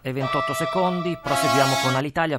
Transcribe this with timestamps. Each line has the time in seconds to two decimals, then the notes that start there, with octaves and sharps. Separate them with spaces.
0.21 E5 D6
1.25 C#4 F4 E5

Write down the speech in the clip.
e 28 secondi, proseguiamo con Alitalia